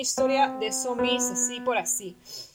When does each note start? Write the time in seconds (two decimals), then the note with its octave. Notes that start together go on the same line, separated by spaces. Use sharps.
0.18 C4
0.99 B3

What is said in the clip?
historia de zombies así por así.